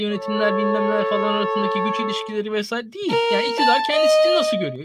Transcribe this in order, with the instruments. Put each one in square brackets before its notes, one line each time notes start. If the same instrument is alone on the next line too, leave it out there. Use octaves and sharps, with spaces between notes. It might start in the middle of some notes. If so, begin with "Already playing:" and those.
[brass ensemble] A4 C#5
[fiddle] A#4
A5
D#5